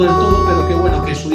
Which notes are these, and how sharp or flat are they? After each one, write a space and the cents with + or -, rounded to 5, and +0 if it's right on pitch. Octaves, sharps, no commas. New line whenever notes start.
F#4 +15